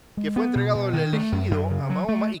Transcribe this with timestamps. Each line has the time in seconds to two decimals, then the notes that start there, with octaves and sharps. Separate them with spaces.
0.17 G#3
0.36 B3
0.55 B2
0.75 B2
0.93 D#3
1.13 A3
1.32 F#2
1.51 F#2
1.70 C#3
1.90 F#3
2.09 A3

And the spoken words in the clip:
que fue entregado el elegido a Mahoma y